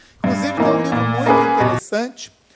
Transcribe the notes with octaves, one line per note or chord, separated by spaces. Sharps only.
G2
E3 A#3 D#4
A#2
A#3 C#4 G#4 B4
B2